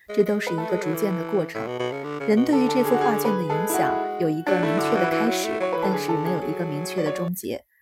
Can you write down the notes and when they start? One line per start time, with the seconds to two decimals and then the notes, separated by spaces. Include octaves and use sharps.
0.09 G#3
0.26 G#3
0.42 G#3 B4
0.58 A3 A4
0.70 G#3
0.83 F#3
0.94 E3
1.55 A2
1.67 B2
1.79 B2
1.92 C#3
2.04 D3
2.20 C#3
2.36 B2
2.53 D3 A4
2.69 A4
2.85 G#4
2.92 F#4
3.01 G#4
3.25 B4
3.50 G#3 A4
3.70 E4
3.74 F#4
4.47 F#3 D4
4.63 A3 E4
4.79 D3 F#4
4.96 E3 F#4
5.04 E4
5.11 E3 F#4
5.28 F#3
5.44 A3
5.60 F#3 C#5
5.73 E3 B4
5.83 A4
5.92 D3 G#4
6.09 A4
6.25 G#4
6.41 F#3
6.98 D5
7.06 C#5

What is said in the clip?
这都是一个逐渐的过程。人对于这幅画卷的影响有一个明确的开始，但是没有一个明确的终结。